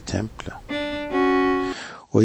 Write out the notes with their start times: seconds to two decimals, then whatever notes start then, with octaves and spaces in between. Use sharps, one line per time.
0.70 D4
1.11 C#4 F#4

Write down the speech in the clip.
tempelet. Og